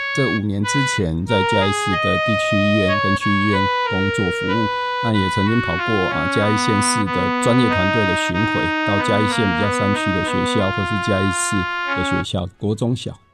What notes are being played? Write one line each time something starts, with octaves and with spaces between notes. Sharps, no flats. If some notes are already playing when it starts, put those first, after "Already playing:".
Already playing: C#5
B4
A#4
G#4
D#5
C#5
C#5
B4
A#4
B4
B4
F#4
F4
C#4
B3
B3
D#4
D#4
B3
A#3
B3
D#4
B3
F4
C#4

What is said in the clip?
这五年之前，在嘉义市的地区医院跟区医院工作服务，那也曾经跑过啊嘉义县市的专业团队的巡回，到嘉义县比较山区的学校，或是嘉义市的学校，国中小。